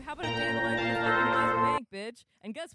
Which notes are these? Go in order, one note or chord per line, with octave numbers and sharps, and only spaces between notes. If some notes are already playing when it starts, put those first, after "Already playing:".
A#2 G5 A#5
A#2
A#2
A#2 F5 A5
A#2
A4 C5
A#2
A#2 A4 C5
A#2